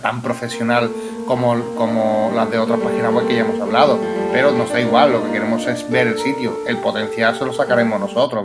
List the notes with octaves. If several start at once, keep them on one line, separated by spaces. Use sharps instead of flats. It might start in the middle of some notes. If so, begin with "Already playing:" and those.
C4
A#3
A3
A3
A#3
C4
A#3
D#4
D4
C4
C4
G3
A3
A#3
A3
G3
A3
A#3
C4
A#3
A3
G3
F3
G3
G3
A3
C4
D4
A#3
D4
D#4
F4
D#4
D#4
D4
A4
A4
A#4
A4
G4
A4
G4
A4
A#3
G3
A3
G3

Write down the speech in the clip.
tan profesional como, como las de otras páginas web que ya hemos hablado, pero nos da igual, lo que queremos es ver el sitio, el potencial se lo sacaremos nosotros,